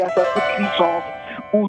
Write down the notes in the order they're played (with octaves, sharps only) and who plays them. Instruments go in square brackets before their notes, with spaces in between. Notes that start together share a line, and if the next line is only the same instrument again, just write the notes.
[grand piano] E5
D5
C5 E5
D5 F#5
E5 G5